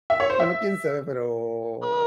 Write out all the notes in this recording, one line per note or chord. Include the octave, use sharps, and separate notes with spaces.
E5
C#5
C5
E5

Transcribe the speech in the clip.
bueno, quién sabe, pero